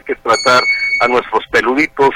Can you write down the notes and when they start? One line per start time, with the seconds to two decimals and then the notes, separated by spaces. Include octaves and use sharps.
0.34 C#7